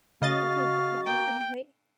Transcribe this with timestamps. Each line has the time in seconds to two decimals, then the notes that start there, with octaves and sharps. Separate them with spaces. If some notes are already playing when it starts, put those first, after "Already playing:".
0.22 C#3 F#4 D#5 F5 A6
1.06 A#3 G5